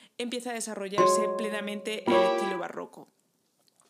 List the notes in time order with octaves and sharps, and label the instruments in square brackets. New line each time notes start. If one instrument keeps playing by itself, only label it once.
[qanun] F#3 G#3 [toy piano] C6
[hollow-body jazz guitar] A#3 C#5 [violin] E4 G4 [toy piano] F4